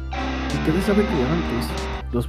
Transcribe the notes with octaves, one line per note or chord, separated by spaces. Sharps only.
C4 E4 C#5 G5
D3 A3
E3 G4
A3 C5
A#3 D#4 G4 A#4 D#5 A5
F3 G4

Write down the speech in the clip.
Ustedes saben que antes los